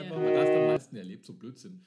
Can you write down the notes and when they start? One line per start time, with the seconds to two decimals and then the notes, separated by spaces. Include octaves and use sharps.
0.16 D#3 F#4